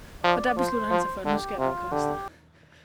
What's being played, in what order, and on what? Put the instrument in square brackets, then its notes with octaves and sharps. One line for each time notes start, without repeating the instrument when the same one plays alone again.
[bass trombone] F3 [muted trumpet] D5
[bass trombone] F3 [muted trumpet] C5
[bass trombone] F3
[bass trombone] D3 [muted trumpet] G4
[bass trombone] C3 [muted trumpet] F4
[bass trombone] D3 [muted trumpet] G4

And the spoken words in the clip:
Og der beslutter han sig for, at nu skal jeg være kunstner.